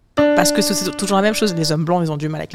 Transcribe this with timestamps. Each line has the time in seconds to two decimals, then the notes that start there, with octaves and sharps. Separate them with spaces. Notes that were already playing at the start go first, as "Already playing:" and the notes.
0.18 D4